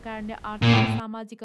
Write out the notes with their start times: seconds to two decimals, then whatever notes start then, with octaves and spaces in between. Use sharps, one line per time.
0.62 A#2
0.73 A2